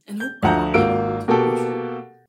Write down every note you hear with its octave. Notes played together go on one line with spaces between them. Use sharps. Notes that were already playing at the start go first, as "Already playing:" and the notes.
G6
D2 F3 F#5 A#5 G6
G#1 A#3 F4 F#4 E6 D7
B2 A#3 F#4 G4 A4